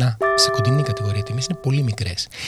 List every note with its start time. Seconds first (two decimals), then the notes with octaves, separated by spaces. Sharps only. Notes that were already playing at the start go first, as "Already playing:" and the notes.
0.21 G4 E5 D6 A6